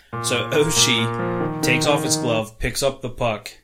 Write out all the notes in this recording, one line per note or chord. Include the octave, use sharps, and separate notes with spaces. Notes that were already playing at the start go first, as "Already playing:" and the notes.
A#2
A#2
A#3
A#2
A#2
F3
D#3
D#3
D#3
D#3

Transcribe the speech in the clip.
So Oshie takes off his glove, picks up the puck.